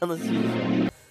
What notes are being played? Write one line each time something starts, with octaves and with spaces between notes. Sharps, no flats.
A#2 F#3 A3 C4 D#4 F4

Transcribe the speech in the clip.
楽しいでしょ。